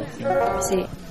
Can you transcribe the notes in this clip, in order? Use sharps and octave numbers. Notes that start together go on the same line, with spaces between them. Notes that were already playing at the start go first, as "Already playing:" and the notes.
C#4
F#4
C#4
A#3
G3